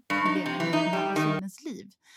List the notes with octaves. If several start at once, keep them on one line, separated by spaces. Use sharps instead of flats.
G2
D#4
C3
E3
D#4
G3
D#3